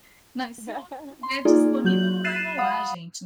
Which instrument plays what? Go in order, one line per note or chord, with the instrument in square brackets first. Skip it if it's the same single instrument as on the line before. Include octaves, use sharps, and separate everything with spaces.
[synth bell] C6
A#3 D#4 F4 G#4 D5
F#3 F#4 G6 F#7
F#6 A6 C7 D#7 E7
F5 F#5 B5 D#6